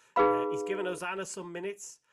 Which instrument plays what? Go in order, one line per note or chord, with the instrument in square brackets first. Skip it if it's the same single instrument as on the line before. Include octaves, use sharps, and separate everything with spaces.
[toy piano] D#4 G#4 B4 F5 B5